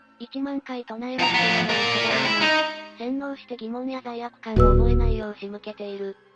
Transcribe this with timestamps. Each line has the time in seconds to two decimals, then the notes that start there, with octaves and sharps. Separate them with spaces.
1.19 F3 A#5
1.34 F3 B3
1.69 A#4 D5
2.10 C3
2.25 E4
2.41 D#4
4.56 D1 A#2 F#4 B4 E6